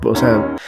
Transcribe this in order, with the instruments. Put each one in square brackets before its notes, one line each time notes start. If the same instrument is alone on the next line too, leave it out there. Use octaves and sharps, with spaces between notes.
[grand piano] D#2 D#3 A#3 C#4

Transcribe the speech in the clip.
O sea,